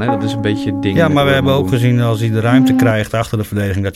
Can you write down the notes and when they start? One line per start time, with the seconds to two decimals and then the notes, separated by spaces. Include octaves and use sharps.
0.08 C#4
2.49 C4